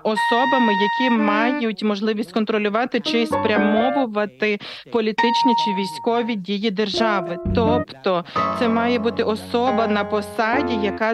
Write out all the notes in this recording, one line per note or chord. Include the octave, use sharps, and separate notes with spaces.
A#5
D4
D#4
G2 C#5 A5
A3 D4 F#5 G6
D5 F5
A#5
F4 E5
F#2 F#3
E3 D4 D#5
A1 F#2 A4 B4 E5 C#6 D#6
G#3 G5
F2 F4 A4